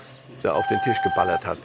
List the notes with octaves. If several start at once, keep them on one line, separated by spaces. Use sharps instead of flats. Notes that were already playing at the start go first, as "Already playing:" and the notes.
G5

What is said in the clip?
da auf den Tisch geballert hat.